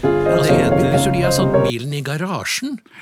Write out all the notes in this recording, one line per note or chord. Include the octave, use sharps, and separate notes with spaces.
G1 F4 G#4
C5 D#5
F2 C3 D#3 A#3 C#5 F5
C#5 F5
C#2 C#5 F5
C5 D#5
C3 G3 C4
A#4 C#5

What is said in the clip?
Ja, det altså, heter- Hvis de har satt bilen i garasjen,